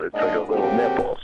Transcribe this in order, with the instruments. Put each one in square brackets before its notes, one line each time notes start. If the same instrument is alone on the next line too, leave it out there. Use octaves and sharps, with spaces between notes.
[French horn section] G#2 A#3 D4 D#5
A#2 C#3 F3 C4 F#4 G4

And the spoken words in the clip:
It's like a little nipple.